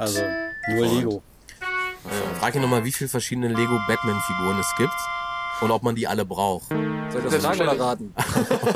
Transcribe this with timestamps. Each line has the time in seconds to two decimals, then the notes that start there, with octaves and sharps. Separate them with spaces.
0.16 E4 A6
0.31 A6
0.64 F5 B6
1.62 F#4
2.08 E3 F#3 G#3 B3 C#4 E4
2.55 E3 A3 C5
3.55 F5 C6 D6
6.71 D#3 A3